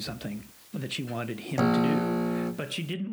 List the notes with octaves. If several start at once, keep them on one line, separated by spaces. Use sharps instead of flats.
A#1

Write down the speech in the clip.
something that she wanted him to do, but she didn't